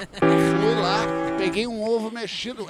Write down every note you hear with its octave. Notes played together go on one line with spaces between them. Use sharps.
E3 C#4 G4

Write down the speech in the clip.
Fui lá, peguei um ovo mexido.